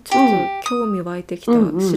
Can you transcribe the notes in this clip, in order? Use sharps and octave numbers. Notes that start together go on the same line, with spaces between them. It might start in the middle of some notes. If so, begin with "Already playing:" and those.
G4
D#6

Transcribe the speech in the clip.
ちょっとうん。興味湧いてきた、うんうんうん。